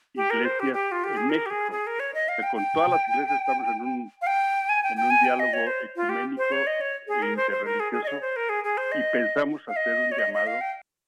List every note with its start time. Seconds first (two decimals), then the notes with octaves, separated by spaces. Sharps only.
0.16 G4
0.30 A#4
0.45 C5
0.60 G4
0.73 G4
0.92 F4
1.04 G4
1.17 G#4
1.30 A#4
1.46 G4
1.50 G#4
1.72 G#4
1.87 A#4
2.00 C#5
2.14 D#5
2.28 F5
2.43 G5
2.56 G5
4.22 F5
4.27 G5
4.69 G#5
4.83 G5
4.97 G5
5.10 G#5
5.24 G5
5.40 D#5
5.53 C#5
5.67 C5
5.96 F4
6.09 G4
6.38 C5
6.52 C#5
6.67 D#5
6.81 C#5
7.08 G#4
7.22 A#4
7.37 C5
7.51 C5
7.65 A#4
7.80 G#4
7.93 G#4
8.04 D#5
8.07 C#5
8.21 C5
8.36 A#4
8.49 G#4
8.64 G#4
8.77 C5
8.92 D#5
9.68 F5
9.76 D#5
10.12 C#5
10.19 D#5
10.34 D#5
10.47 F5
10.61 G5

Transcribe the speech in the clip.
iglesias en México. Con todas las iglesias estamos en un, en un diálogo ecuménico e interreligioso y pensamos hacer un llamado